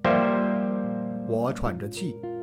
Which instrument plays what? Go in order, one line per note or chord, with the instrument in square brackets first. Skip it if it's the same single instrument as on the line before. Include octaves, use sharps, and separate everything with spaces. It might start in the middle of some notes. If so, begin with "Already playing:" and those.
[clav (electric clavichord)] F3 G3 A#3 G4 C5 E5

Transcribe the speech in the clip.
我喘着气，